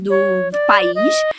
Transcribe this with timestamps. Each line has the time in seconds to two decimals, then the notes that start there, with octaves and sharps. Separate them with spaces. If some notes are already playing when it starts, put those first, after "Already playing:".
0.10 C#5
0.53 D5
0.95 D#5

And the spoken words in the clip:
do país.